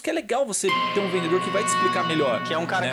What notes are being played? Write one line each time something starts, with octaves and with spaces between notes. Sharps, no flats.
B1 F3 C6
F#4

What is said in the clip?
que é legal você ter um vendedor que vai te explicar melhor. Que é um cara né?